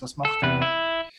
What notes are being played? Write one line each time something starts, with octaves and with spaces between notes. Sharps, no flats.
A4
E2 C3 B4
E4